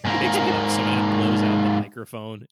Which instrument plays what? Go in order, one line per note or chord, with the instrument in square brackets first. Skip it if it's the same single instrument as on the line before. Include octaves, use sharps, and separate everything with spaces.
[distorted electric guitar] G#2 A#3